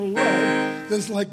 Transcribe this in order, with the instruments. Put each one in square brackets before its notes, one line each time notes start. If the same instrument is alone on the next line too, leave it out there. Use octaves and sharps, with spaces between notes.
[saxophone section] D#3 G#3 C4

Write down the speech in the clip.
a love that's like